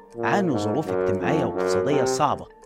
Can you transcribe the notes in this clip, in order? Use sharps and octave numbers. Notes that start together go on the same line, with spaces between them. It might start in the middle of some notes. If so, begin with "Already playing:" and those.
A#2
G#2
F#2
F2
F#2
C3